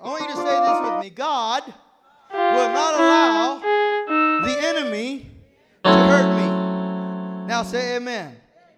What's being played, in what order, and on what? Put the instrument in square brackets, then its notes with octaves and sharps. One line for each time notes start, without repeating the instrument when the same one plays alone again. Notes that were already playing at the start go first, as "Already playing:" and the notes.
[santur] C5
D4
F4 D5 F5
F5
D#4 F4 D5 D#6
B4 D#5 A#5
[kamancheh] F4 G4
E4
G#4
D#4 E6
D5
[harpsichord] F#3 A3 C4 C#4 E4